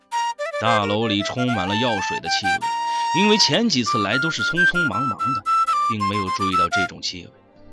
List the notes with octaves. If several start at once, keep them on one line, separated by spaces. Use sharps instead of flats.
A#5
D5
E5
D5
C5
A#4
D5
E5
F5
F5
G5
A#5
A5
G5
A5
G5
G5
A#5
D6
F6
F6
G6
F6
E6
E6
E6
E6
D6
C6
C6
C6
D6
E6
F5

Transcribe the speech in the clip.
大楼里充满了药水的气味，因为前几次来都是匆匆忙忙的，并没有注意到这种气味。